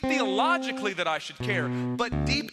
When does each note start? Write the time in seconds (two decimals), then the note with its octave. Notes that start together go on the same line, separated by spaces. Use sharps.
0.04 C4
1.40 B2
2.12 D2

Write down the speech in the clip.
theologically that I should care. But deep